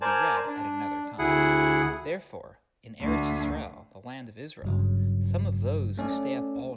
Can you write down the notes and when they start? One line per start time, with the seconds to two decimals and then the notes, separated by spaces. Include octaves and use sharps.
0.01 A#4 C5 D5 G#5 A5
0.47 D4
1.19 D2 E4 G#4 F#5
3.01 D2
4.62 G1 G2 C#3 F#3
5.98 A3 C#4 A4 D5